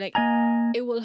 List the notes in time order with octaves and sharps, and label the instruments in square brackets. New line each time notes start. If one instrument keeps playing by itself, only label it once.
[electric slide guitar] A#3 D#5 G#5 A#5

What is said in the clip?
like it will